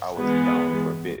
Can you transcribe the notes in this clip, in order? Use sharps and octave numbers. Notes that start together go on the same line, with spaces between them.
E3 G#3 B3